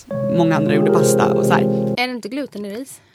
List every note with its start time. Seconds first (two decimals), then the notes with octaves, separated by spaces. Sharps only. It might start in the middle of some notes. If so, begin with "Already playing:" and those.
0.11 C3 E3 G#3 C#5
0.53 C3 E3 G#3
0.67 F4
0.74 G4
0.82 G#4
0.89 A#4
0.96 C3 E3 G#3 C5
1.39 C3 E3 G#3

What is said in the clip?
många andra gjorde pasta. Och så här. Är det inte gluten i ris?